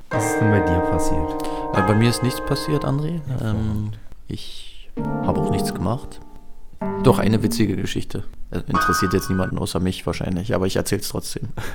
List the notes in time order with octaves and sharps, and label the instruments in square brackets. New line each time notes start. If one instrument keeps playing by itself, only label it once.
[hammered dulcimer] D3 D#3 C5
G#4 C5
[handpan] D3 A3 A#3 C4 D4 A#4
C3 D#3 F#3 G3 A#3 D4
G#4
[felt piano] G2
A#2
[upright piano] C#6 D#6 F#6 G6